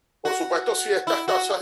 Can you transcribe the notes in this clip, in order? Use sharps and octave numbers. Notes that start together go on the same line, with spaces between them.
F#4
E4
F#4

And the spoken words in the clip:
Por supuesto, si estas tasas